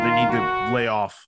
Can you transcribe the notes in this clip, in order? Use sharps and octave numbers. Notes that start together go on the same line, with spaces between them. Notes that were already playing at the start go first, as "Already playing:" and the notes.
Already playing: D#3 A#3 F4
F#4